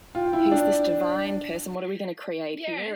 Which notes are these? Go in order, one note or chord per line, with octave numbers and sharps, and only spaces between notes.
F4 G5
E4
D4